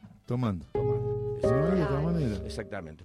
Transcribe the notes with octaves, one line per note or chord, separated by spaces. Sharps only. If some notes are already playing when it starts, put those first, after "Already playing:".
G#1 B2 G#4
C#2 A3 G4 C#5 D#5